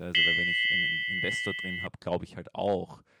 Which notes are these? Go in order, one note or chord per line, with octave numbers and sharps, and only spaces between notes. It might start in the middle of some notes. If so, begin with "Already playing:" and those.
B6 C7 E7 F#7 G7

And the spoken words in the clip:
Also weil wenn ich einen Investor drin habe, glaube ich halt auch,